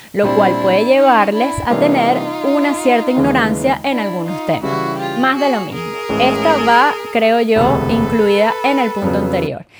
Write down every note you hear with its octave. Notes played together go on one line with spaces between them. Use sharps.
A#2 G3 C4 D4 E4
C#4 D#4
D4 E4
C3 E3 G3 A#3 D4 D#4 F4
D#2 C#3 E3 G#3 B3
D4 E4
D#4 F4
C#3 E3 G3 E4 F#4
F4 G4
F#4 G#4
G#4 A#4
A1 A2 E3 G#3 C#4
E1 D2 C3 A4 B4
F2 C#3 F#3 B3